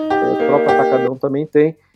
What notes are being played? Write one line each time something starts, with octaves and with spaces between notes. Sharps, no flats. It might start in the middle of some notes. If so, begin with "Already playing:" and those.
Already playing: D#4
G4
A#3
G4